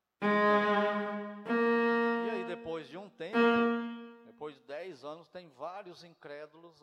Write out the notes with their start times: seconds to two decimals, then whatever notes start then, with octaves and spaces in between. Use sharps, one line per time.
0.22 G#3
1.47 A#3
3.34 A#3